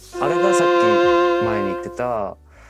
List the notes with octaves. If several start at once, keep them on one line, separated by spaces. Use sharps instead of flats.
F4 C5